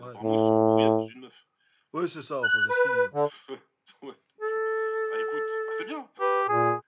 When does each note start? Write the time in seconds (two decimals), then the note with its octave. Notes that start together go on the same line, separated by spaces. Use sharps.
0.23 A2
2.44 F#6
2.69 B4
3.14 D3
4.41 A4
6.20 G4 B4
6.49 A#2 G#4